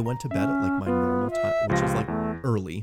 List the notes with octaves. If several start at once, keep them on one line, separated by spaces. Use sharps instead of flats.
A#5
C#4 E5
B3 F4
E5
C#2 F3 G4 A#6
E2 A3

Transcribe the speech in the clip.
went to bed at like my normal time, which is like early